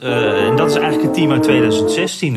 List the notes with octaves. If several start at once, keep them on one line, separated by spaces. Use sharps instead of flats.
D4 G#4
A4
F4 G#4
A4
A#3 G#4
A4
D4 G#4
A4
F#4 G#4
D#4
C4
D#4 A4
D#4 A#4
A3 A4
D#4
A3
F4